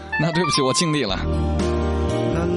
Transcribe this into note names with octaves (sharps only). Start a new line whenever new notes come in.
A5
E5
A#5
D6
C6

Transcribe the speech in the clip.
那对不起，我尽力了。